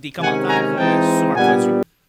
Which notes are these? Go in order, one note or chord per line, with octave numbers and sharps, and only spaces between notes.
C3 D#3 G#3 C#4 F#5 G#5
G#5 A#5
E3 G#3 C4 D#4 G5 A5
A#2 G3 B3 D4 F#5 G#5